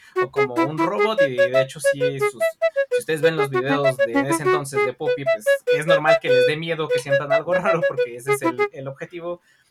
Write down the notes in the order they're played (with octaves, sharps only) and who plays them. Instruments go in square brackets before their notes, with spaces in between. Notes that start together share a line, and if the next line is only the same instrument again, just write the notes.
[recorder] F#4
G#4
E4
E4
G#4
C#5
C#5
E5
C#5
B4
G#4
E5
E5
C#5
B4
B4
G#4
F#4
C#4
E5
C#5
C#4
E4
F#4
G#4
B4
E5
C#5
B4
C#5
E5
B4
B4
C#5
E5
C#5
E5
C#5
B4
G#4
E4
G#4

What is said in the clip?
o como un robot y de hecho sí sus, si ustedes ven los videos de ese entonces de Poppy, pues es normal que les dé miedo que sientan algo raro porque ese es el, el objetivo,